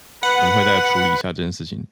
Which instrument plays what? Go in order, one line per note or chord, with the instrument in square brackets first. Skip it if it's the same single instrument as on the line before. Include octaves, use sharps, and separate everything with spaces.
[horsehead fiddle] B4 [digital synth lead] F#5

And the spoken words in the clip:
我们会再处理一下这件事情。